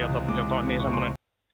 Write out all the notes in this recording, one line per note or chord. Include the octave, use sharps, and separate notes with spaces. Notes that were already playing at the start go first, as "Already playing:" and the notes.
Already playing: C#2 E3 G#3 D#6
C3
G#3 D6
E3
C#2
C#6
C3
C6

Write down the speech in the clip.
jota, joka on niin semmoinen